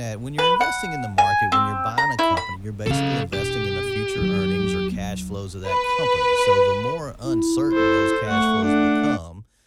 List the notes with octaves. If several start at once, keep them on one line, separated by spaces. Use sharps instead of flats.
B4
F#5
G#5
C4
A#5
E4
B5
C#3 C#4 A4 F5
E1 G4
D#2 F#3
B4
E4
A4 C5
A3 F#5 C#6
D4 F#5